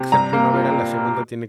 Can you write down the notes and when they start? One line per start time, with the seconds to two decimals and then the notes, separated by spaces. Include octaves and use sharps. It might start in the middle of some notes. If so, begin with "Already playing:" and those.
Already playing: C3
0.12 G2 A#5
0.33 A#3
0.53 F4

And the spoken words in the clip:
que ser primavera, la segunda tiene